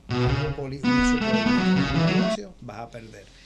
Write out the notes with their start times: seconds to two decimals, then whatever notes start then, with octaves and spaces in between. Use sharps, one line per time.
0.10 B2
0.28 C#3
0.84 B3
1.21 A3
1.33 A3
1.46 B3
1.58 F#3
1.76 C#3
1.95 E3
2.07 F#3
2.19 A3